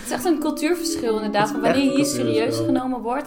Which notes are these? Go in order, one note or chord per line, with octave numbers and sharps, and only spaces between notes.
B3
D4
D5
E4
D4
G#4
G#3
C#4
D4
F#4
C#5
D4
D5
E4
D5
E4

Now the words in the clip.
is echt een cultuurverschil inderdaad. Van wanneer hier serieus genomen wordt.